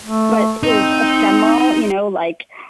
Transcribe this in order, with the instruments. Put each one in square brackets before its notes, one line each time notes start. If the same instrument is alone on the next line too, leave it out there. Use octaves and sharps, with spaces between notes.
[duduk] A3
[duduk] C4 [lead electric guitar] D#4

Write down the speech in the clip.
but is ephemeral, you know, like,